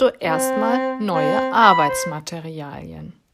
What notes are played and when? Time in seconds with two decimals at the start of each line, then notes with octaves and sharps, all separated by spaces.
0.25 C4
1.13 C4
1.62 B5
1.89 C5